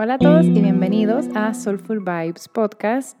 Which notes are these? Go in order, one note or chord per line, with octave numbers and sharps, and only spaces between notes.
F3 B3